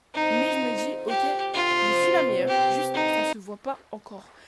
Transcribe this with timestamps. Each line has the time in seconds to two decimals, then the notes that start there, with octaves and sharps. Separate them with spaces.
0.15 C3 D#4
0.31 D#3
0.46 F3
0.62 D3
1.08 G4
1.54 D3 F4
1.70 C3
1.86 C3
2.01 D3
2.14 C3
2.27 B2
2.39 C3
2.48 G4
2.94 D3 D#4